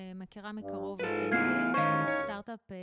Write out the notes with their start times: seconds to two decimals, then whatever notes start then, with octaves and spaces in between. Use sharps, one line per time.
0.61 G2
0.99 G#2 F4 A4 B4
1.32 A3 B3 E4 F5 G#6 C7
1.74 A1 D#2 D#3 C#4 D#4 C5 F5 C#6
2.08 C#5